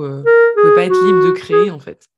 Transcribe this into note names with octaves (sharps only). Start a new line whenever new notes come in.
A#4
G#4
F#4
G#4